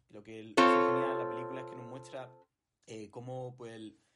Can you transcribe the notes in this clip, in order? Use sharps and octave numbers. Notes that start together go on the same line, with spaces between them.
C4 F4 A4 C#5